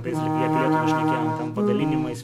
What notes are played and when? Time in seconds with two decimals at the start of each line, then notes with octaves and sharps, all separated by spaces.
0.04 E3
0.12 D#3
1.55 G#3
1.79 D#3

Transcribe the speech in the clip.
tais apie Lietuvą šnekėjom, ten padalinimais